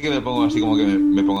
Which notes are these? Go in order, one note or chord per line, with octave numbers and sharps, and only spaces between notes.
D4
D4
D#4
D4